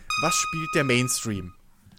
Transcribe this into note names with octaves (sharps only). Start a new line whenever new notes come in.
D#6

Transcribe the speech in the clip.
was spielt der Mainstream?